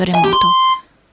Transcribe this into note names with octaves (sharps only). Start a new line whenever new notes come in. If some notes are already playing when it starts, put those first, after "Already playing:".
G#5
G4
C6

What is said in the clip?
e remoto.